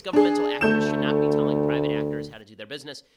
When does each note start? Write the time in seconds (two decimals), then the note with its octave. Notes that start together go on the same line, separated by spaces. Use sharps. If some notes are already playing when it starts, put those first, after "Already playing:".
0.13 D4 G#4
0.61 D2 A3 G6 E7